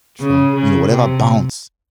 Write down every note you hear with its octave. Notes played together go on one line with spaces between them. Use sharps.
C#3
C#3
C3